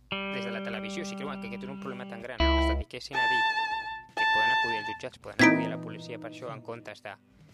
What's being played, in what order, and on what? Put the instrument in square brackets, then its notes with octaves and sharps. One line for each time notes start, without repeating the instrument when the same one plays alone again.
[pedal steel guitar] G3
[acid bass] C#2 [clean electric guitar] E4
[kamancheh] A5
A5
[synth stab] A#2 E3 D#4 [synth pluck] C4 E4 [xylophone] G#6 B6 D7